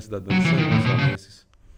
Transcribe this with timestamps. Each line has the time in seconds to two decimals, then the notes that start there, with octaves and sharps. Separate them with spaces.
0.31 F#3
0.45 E3
0.58 D#3
0.71 A2
0.85 B2
0.99 C#3